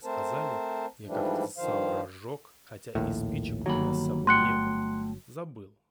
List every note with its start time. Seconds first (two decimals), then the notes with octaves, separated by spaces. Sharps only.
0.04 A3 C4 A#4 C5 A5
1.07 G#2 E3 F3 G3 A3 D4
1.58 G2 D#3 F3 C5 F5
2.95 A#1 D#2 A2
3.66 G1 D#3 F#3 A#3 B5
4.27 A3 F#5 G5 C6 F#6 C#7